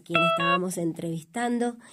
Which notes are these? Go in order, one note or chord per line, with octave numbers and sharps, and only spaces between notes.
E5
C#5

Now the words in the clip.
quien estábamos entrevistando,